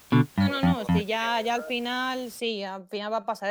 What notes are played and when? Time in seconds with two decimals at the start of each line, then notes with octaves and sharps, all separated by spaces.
0.12 B2 D3
0.38 G2
0.63 F2
0.89 F2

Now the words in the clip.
No, Por no, no, que ya, ya al final, sí, al final va a pasar